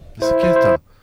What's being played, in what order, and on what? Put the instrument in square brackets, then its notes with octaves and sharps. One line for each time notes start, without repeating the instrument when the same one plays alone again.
[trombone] E4 [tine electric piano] C5
[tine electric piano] C5
C5